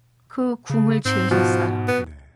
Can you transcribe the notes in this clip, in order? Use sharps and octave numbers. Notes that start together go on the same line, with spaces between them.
C#3
G#2 C4
B2 F3
B3